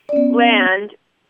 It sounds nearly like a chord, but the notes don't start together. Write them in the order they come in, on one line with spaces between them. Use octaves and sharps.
D5 C#4 B3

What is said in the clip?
land,